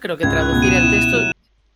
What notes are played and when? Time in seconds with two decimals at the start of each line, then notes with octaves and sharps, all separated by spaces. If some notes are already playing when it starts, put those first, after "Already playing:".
0.23 C#2 G#6
0.42 F#6
0.52 B2
0.62 D#7
0.71 E7
0.80 E4 D#7
1.12 F#3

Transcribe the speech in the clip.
Creo que traducir el texto,